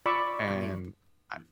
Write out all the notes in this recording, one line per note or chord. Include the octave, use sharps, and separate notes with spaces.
F4 D5 B5 C#6 D6 E6